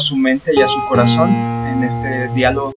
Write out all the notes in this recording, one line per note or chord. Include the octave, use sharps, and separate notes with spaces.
G#4
A#2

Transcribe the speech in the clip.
su mente y a su corazón en este diálogo